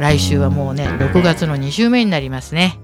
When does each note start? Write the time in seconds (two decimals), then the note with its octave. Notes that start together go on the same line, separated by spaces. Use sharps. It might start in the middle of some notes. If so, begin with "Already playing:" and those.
0.09 F#2
0.85 E2
1.00 F#2
1.15 A#2